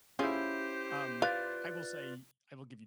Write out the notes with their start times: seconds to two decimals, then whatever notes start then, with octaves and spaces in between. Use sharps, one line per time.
0.19 C#4 E4 F4 G4 G#4 C5
1.22 F4 B4 D5 F5